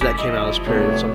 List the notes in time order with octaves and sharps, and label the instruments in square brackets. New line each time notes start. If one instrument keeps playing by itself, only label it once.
[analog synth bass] F#1 [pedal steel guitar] A3 C#4 E4 [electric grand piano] D6
[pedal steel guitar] F3 G3 E4 [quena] D#5
[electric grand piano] C3 A3 B3 [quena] C#5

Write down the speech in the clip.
that came out of this period, so I'm